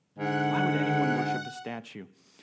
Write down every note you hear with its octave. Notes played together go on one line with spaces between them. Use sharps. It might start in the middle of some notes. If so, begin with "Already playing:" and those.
G#2 D3 F#5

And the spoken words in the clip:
Why would anyone worship a statue?